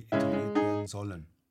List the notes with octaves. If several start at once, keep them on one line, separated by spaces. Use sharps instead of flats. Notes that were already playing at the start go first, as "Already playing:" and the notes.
C#3 G#3 C#4 E4
G#3
D#4 G#4